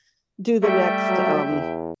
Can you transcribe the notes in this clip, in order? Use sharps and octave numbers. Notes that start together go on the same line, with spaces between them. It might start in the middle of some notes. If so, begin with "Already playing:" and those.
G3 A3 E5 G5
F#3
E2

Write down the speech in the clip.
do the next um,